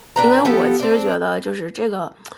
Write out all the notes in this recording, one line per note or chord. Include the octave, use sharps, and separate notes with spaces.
A2 D4 B4 A#5
F3 B3 G4 A4
C4 D4